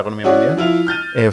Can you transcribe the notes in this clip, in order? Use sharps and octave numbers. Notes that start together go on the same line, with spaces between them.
C#4 E4 F#4 G#4 C#5 D5
F3 E4 F4 F7
F6 G6 A6 D#7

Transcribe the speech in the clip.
economía mundial. Eh, o